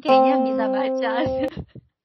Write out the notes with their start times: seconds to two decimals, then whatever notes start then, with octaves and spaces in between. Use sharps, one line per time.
0.08 C4